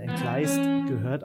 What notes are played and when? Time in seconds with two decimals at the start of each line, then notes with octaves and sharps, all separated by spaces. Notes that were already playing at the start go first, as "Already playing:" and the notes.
Already playing: E3
0.09 B3
0.17 C4
0.44 C#4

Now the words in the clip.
entgleist, gehört